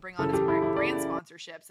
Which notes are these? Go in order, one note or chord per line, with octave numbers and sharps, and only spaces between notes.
F#2 C#3 E3 A4
G4
E4
E4
D5